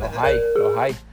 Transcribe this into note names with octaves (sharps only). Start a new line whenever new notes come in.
A#4
G#4